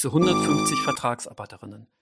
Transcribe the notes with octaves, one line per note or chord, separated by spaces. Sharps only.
G#1 D6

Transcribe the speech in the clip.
zu 150 Vertragsarbeiterinnen,